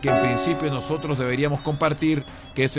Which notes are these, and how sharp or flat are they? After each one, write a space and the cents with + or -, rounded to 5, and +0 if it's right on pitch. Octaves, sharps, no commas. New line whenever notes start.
C#4 +15 F#4 +0 E5 +0